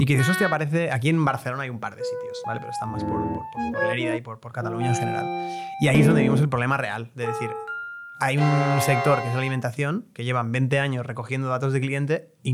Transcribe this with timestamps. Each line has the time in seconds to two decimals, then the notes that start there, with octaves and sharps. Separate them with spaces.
0.18 F#4
1.99 B4
2.44 G#5
2.83 E2 G#2 A5
3.57 E2 A#3 G#5
3.74 F3 C#5 G#6
3.98 D#4 E4
4.62 F3
4.81 G5
5.94 D1 A3
7.22 A4 G#5 E6
7.68 F6
8.38 C#3 G4 F5 C6 B6